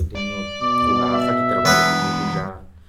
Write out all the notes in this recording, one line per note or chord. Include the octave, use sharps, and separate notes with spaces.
D5
B2 D6
E5
E3 G#3 B3 B4